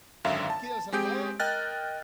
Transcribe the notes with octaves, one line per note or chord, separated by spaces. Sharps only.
G#1 F#2 D3 E5 F5
A5
G#3 C4 G4 G#4 G6 D7
A#4 D#5 G5 F6 F#6 A6